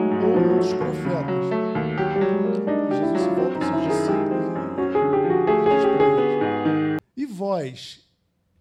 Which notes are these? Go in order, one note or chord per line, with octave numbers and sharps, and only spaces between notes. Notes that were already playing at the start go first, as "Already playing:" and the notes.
Already playing: F#3 G#3 A3 D#4
G#2
F#3
G#2 F3
F#3
A3
D#2
C#3
F#3
A3
D#2
F#3 G4
G3
F#3
G#3
A#3
D4 D#4
G4
E4
F#3
F4
C4 F#4
D#4
F#2
E4
D#3 G#4
G#3 G4
C4
F#2
C#4 F#4
G#4
D3
G4
F3
F#4
A3 G#4
G#4
C#4
G4
D3
G#4
B3
G#2
D#3